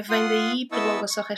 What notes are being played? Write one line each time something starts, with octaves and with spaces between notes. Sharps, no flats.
F4 F#5 C6 D#6
B3 E4 D#5 A5 C#6 E6
C#6